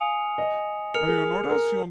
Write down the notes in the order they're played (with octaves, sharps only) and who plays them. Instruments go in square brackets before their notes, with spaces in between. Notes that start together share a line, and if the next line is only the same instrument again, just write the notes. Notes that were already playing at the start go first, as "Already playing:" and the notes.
Already playing: [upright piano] F5 [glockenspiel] G#5 D#6 C#7 F7
[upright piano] D#5
[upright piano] A#4 [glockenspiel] F6 C#7 F7
[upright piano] G#4
A#4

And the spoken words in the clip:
Había una oración